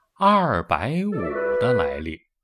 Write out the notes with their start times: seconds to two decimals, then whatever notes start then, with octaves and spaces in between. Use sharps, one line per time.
1.12 A4
1.17 D5
1.23 E5
1.28 F#4
1.34 B4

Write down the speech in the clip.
二百五的来历，